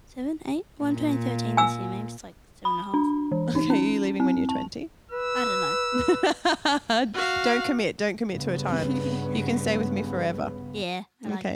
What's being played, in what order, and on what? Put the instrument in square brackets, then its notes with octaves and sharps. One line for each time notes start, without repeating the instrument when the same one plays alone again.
[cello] A#2
[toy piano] G#5 E6
[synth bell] B5
D4
E3
D#4
C#4
C4
A5
[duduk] B4 [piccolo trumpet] E6
[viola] F#4 F5
[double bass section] G2 C#3 B3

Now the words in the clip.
Seven, eight? Well, I'm turning 13 this year. Maybe it's like seven and a half. Okay, are you leaving when you're 20? I don't know. don't commit. Don't commit to a time. you can stay with me forever. Yeah, I like okay.